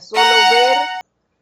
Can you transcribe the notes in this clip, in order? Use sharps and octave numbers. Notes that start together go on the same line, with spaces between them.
F#5 A#5